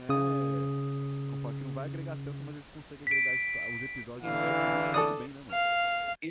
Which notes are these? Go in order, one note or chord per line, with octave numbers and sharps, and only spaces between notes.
C#3 D#6
B6 D7
A1 D3 E3 F5
A4 D5 D#6
F5